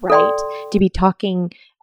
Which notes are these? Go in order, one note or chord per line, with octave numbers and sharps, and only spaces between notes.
A4 D5 G5 C6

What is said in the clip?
right to be talking